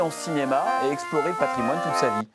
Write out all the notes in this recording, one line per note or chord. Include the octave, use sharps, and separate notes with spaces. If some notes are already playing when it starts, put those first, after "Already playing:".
Already playing: A#3
D#5
D4
F5
F4
G5
C4 G5
F4
F5
A4
C4 F5
D#5
F4
D5
A4
D#5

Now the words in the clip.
en cinéma et explorer le patrimoine toute sa vie.